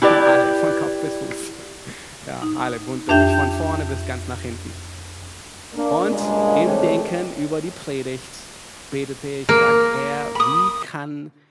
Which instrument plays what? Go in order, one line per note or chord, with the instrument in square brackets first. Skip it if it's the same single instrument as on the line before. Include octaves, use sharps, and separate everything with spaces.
[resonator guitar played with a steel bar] E4 G4 B4 D5
[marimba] D#4
F2 D4 G4 E5 G5 G6
[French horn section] A#3 D4
G2 A#2 C#3 G#3
D2 C3 D#3 A3 G4 C#5
[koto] A#3
[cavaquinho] B5 D#6